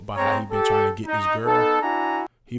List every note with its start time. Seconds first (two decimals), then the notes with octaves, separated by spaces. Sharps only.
0.17 G#3 A3 C4 C#5 A#5
0.52 G4 A4
1.06 D#4
1.46 B3 D#4 A4
1.82 D4 E4 F#4 G#5 A#5